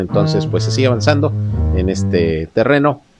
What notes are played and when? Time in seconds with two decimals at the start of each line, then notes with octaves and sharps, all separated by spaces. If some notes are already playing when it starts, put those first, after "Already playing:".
0.11 D#3
0.50 A2
0.94 G#2
1.52 D#2
1.93 G2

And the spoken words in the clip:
Entonces pues se sigue avanzando en este terreno